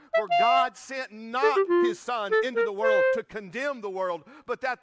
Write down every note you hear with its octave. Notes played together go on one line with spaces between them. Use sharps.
E5
F5
A4
G4
F4
A4
A#4
C5